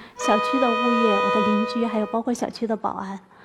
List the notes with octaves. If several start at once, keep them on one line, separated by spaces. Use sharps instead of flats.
B4 D#5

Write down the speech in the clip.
小区的物业、我的邻居，还有包括小区的保安。